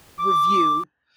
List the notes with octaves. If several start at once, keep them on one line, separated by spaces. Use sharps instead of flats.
D6